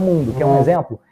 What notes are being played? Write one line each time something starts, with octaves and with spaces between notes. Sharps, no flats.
F#2
E2
C3
C#3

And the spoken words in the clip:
mundo. Quer um exemplo?